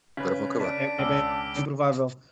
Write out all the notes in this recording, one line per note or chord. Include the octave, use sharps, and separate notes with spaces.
C#3 B4 B6
D4 B6 D7
C#2 A5 D6 E6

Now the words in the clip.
Agora vão acabar. É, é bem, bem, provável.